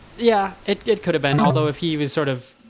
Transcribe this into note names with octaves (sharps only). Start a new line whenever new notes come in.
D3
A3
F3
C3